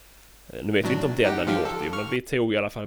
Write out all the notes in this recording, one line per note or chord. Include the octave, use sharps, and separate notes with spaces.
A2 F#3 D4
D#4 G4 F#5
F3 G4 F5
A4
C#6 F6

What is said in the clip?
Nu vet vi inte om den hade gjort det men vi tog i alla fall